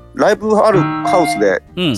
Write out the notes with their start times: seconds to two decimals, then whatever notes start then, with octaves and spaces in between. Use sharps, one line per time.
0.74 D#3 E6
1.03 F5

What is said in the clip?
ライブあるハウスでうん。